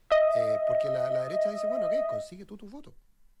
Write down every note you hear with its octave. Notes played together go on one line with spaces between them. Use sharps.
D#5 E5